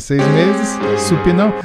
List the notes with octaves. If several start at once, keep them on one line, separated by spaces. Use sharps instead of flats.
G#3 C4 G4 C#5
G#2 G3 C#4 G#4 C5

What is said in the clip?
seis meses, Lesiona. supinão.